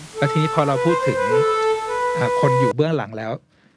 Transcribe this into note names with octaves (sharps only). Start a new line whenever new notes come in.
A4
B4
C5
C5
B4
A4
B4